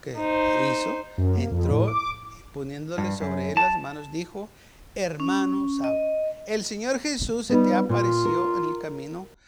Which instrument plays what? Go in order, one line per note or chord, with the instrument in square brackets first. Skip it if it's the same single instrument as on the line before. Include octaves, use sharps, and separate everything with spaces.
[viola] D#4 C5
[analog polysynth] F#2
A#3
F2
A2
D6
[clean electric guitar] G2
F#2
A5
[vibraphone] C#4
D#5
[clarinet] G3 [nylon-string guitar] B3 D#4
[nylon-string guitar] A#2 [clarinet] F4
[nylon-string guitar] A#4